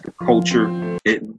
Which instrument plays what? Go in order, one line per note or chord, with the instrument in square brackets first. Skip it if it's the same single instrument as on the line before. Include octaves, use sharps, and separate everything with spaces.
[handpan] F3 [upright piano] F4
[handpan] D#3
F3
[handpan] D#3 [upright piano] C4
[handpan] D#3 [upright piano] A3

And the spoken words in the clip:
the culture. It,